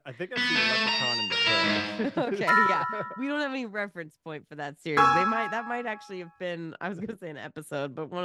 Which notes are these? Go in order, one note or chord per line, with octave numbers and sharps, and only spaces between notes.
B3
A3
A#5
A#4
E4
G#2
B5 E6 F6 A6 A#6
G#5 C#6 E6 G#6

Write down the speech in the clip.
I think I've seen Leprechaun in the Hood. Okay, yeah. We don't have any reference point for that series. They might that might actually have been I was gonna say an episode, but one